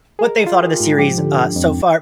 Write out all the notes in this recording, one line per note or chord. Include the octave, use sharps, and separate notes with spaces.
G#4
G#3 A#4
G#3 F4
G4
G#3 G#4
G#2
F3 G4
D3
D3
F2